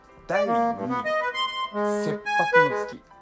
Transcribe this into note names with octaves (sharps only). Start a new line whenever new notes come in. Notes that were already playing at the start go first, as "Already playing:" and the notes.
D5
A#3
G2
B3
D#5
B4
C6
C6
G#3
G#5
B4
G#3